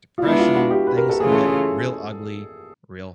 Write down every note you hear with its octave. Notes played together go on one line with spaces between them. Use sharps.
F4
G#3 B3 D4 E4
F4
F#4
G4
B4
A#4
A4
C#3 E3 A3 C#4 F4 G#4
A4
G#4